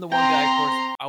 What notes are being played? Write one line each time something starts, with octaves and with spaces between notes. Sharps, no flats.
C4 G5 A#5 C6